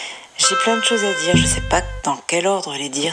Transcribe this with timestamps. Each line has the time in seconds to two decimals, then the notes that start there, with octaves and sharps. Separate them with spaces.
0.43 C5 E6
1.34 G1 E2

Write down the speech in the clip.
J'ai plein de choses à dire, je ne sais pas dans quel ordre les dire,